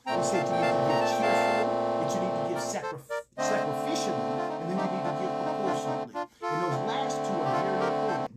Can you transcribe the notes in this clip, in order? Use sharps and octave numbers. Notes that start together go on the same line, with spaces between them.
A#2 A3 C4 G5 A#5
F5 A5
G5
F5 A5
A#5
A5
G5
F5 A5
A#4 D5
A4 C5
A#4 D5
D3 A3 C4 C5 D#5
F4
D#4
D#4 G4
D4 F4
D#4
D4 F4
D#4
D4 F4
F4 A4
D3 A3 C4
G4
F4 A4
G4 A#4
A4 C5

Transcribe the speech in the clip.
We said you need to give cheerfully, that you need to give sacrifice sacrificially, and then you need to give proportionately. And those last two are very important.